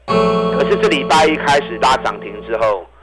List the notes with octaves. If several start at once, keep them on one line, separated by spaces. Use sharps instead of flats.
A#1 F#3 A3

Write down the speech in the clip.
可是这礼拜一开始拉涨停之后，